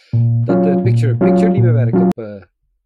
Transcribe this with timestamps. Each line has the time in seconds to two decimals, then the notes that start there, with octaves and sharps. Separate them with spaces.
0.13 A#2
0.49 F#3 C#4 F4
0.84 A#2
1.21 F#3 C#4 F4
1.58 A#2
1.93 F#3 C#4 F4